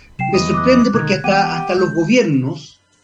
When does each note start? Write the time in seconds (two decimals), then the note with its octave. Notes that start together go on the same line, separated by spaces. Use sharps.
0.19 C3 F#3 G5 C7 E7
0.34 E2 F3 F#3 A3 D#5 D#7
0.54 D6 F#6
0.94 B2 D3 D#3 G#3 F#6 G#6
1.24 E3 B3 G4 F#5 G5 D#7
1.77 G#3 G6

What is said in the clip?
me sorprende porque hasta, hasta los gobiernos